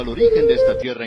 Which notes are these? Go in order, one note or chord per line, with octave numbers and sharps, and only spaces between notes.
A#4
A4
A#4
C5